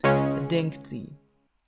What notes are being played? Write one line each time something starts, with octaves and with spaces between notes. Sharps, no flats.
C#2 C#3 G#3 C#4